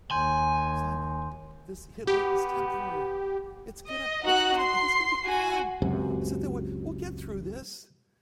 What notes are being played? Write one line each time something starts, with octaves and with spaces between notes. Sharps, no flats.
D#2 G#5 C6 G6
B3 G4
D#5
D#4 F#4 F#5 F#6
C6 C7
F#4 G#5
C#2 F#2 C3